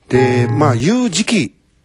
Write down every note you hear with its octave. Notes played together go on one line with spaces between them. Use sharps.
A#2 G#4 G#5
A#2
A#2
A#2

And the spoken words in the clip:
で、まあ、言う時期